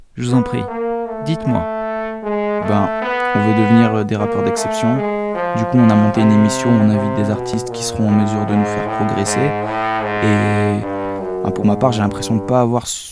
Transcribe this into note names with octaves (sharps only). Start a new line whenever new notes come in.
B3
A#3
A3
A3
G#3
A3
B3
A#3
A3
G#3
F3
F3
C3
C3
B2
A#2
A2
G#2
A2
G#2
A2
G#2
G2
F#2
G#2
G2